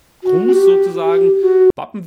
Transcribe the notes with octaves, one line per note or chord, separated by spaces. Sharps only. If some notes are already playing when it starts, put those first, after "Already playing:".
F#4
F#4
G4
G4
F#4